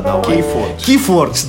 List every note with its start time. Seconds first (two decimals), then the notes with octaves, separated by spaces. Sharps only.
0.04 C#4
0.13 F#3
0.22 A#3
0.30 D3